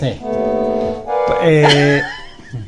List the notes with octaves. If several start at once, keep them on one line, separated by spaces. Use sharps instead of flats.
D#2 A3 B3
A#4 B4 D5 F5 F#5 G#5